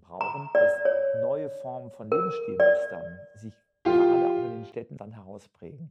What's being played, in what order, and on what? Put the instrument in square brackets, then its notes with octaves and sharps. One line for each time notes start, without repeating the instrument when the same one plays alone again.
[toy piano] A#5
D5
C#5
A#4
D5
[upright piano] F3 F4 G4